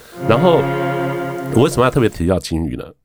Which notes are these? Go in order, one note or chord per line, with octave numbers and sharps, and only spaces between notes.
C#3 F3